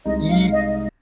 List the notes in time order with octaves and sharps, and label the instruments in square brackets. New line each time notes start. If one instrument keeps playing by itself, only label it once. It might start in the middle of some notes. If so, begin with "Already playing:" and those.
[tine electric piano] C2 C3 G#3 D#4 [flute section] D#5
[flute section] F5
D#5